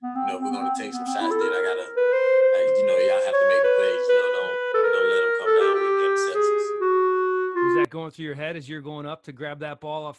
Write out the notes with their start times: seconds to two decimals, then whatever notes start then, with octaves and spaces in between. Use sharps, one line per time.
0.01 B3
0.15 C4
0.40 C4
0.51 B3
0.60 C4
0.92 B3
1.07 C4
1.21 E4
1.31 A4
1.41 A#4
1.97 B4
2.12 C5
2.42 C5
3.33 C#5
3.64 B4
4.09 B4
4.23 B4
4.74 A4
4.84 A#4
5.44 A4
5.60 G4
5.75 G4
6.35 G#4
6.80 F#4
7.55 F4